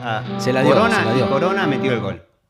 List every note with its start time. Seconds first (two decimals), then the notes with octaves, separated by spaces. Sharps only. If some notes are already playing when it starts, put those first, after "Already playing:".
Already playing: B2
0.25 G3 A3
0.71 E4
1.16 A3
1.62 B2
1.98 G3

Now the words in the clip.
a Se la dio, Corona se la y. Corona metió el gol.